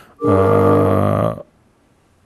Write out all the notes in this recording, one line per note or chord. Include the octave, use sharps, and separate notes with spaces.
D4 G#4 A#4 D6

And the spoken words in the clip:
а,